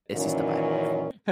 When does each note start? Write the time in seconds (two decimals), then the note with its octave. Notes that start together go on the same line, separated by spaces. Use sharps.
0.13 F#2 A#2 D#3 E3 C#4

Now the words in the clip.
Es ist dabei.